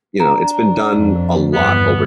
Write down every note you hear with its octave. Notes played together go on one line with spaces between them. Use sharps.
D4 A#5
F2
G1 E2 B3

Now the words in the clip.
you know it's been done a lot over